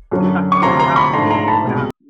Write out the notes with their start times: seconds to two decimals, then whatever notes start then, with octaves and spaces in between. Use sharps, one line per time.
0.11 F#2 D3 F#3
0.52 C#6
0.62 D2 C3 F3 A#5 C6
0.80 A#5 C6
0.96 B5 C#6
1.13 G#2 F3 A3 D4 A#5 C6
1.31 A#5 C6
1.48 A5 B5
1.65 C2 B2 G#3